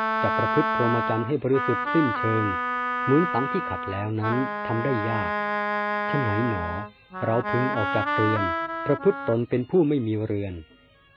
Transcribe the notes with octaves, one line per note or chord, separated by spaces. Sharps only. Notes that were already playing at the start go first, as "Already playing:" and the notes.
Already playing: A3
B3
D4
B3
A3
G#3
F#3
G#3
C#4
D4
E4
E4
C#4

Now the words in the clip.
จะประพฤติพรหมจรรย์ให้บริสุทธิ์สิ้นเชิงเหมือนสังที่ขัดแล้วนั้นทำได้ยากฉะไหนหนอเราพึงออกจากเรือนประพฤติตนเป็นผู้ไม่มีเรือน